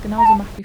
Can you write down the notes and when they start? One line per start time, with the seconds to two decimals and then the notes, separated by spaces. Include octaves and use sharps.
0.18 A#5
0.25 A5